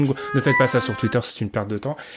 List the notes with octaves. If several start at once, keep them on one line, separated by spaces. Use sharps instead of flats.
G#4
B5
C4
C4